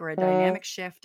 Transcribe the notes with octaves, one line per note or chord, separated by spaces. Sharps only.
F#3